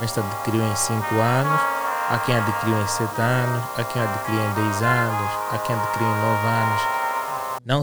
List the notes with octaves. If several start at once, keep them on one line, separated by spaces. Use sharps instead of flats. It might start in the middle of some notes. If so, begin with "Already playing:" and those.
Already playing: D#2 C#3 G3 A#3
C#4
C#4
D#4
F2 D#3 A#3 C#4
C4
C#4
C2 C3 G3 A#3 D#4
C4
C#4
D#4
G#2 D#3 G#3 F4
G#4
A#4
A#4
C#2 C3 G3 C4